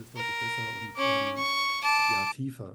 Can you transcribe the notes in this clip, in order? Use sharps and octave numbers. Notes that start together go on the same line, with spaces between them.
A#4
C#4 D6
C#6
A5 D6